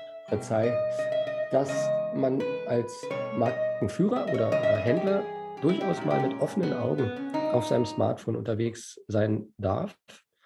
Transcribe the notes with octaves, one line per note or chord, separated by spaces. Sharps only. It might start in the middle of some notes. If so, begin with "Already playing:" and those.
Already playing: E5
B2 G3
D#5
D#5
E5
D#5
E2 C#3 G#3 D#5
B4
B4
B2 G3 C#5
D#5
E5
D#5
C#5
G2 E3 G3 D#5
E5
D#5
G#4
G4
G#4
G4
E4
G4
A#2 G#3 E4 G4
G4
C#4
B3
B3
C#4
A#2 G3 D#4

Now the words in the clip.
verzeih, dass man als Markenführer oder, oder Händler durchaus mal mit offenen Augen auf seinem Smartphone unterwegs sein darf